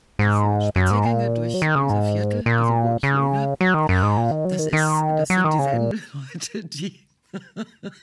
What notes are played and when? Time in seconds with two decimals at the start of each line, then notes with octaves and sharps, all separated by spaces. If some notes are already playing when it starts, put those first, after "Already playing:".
0.19 G#2
0.76 F#2
0.91 G#2
1.05 A#2
1.54 F#3
1.62 D#3
1.75 C#3
1.90 G#2
2.46 A#2
3.03 C#3
3.61 F#3
3.74 D#3
3.89 F#2
4.03 G#2
4.17 A#2
4.31 D#3
4.45 F#3
4.59 D#3
4.73 D#3
5.30 F#3
5.44 D#3
5.59 C#3
5.73 A#2